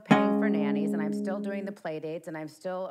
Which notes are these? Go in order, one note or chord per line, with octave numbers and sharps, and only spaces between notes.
G#3 C#4 D#5